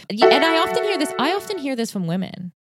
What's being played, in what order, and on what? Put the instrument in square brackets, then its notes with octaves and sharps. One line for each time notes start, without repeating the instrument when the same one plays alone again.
[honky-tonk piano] F#4 A4 E5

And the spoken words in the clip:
And I often hear this, I often hear this from women,